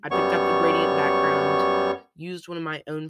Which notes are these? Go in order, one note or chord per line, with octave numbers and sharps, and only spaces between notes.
F#2 G3 B3 C#5 C#6